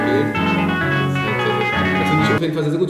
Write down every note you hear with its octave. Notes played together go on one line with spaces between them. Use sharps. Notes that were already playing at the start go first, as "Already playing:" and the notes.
Already playing: A2 B3 D4 G#4
F#2 E3 G#3 A4
A4
G#4
F#4
F#2 C#3 F#3 E4
F#4
F#4
B2 F#3 B3
G#4
G#4
G#4
F#2 D3 A3 C#4 G#4
F#4
G#4
A2 G#3 C#4